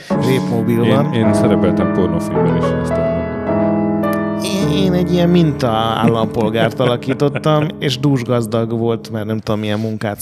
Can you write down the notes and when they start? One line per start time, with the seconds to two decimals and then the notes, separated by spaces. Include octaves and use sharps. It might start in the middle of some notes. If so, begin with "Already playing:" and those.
0.10 F#2 D3 C#5
1.22 G#2 E3 E5
1.79 D5
2.35 B2 A4
2.38 E2
2.49 B4
2.63 C#5
2.91 E5
3.47 G#2 E3 E5
4.03 D5
4.60 E2 D3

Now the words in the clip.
répmobil van. Én, én szerepeltem pornófilmben is, ezt elmondom én, én egy ilyen minta állampolgárt alakítottam, és dúsgazdag volt, mert nem tudom, milyen munkát